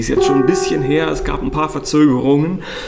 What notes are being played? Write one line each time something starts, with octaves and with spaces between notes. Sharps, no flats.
F#4 G4